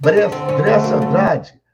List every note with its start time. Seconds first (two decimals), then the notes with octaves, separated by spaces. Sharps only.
0.03 D4
0.17 C#4
0.31 D3 C4
0.49 D3 C#4
0.67 A3 D4
0.84 F#3 A#3
1.02 D3 A3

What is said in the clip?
Dressa Andrade,